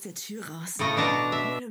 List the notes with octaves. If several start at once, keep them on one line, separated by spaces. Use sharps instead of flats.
A2 C#3 A3 D#5
B2 D4 A5 A#5
E5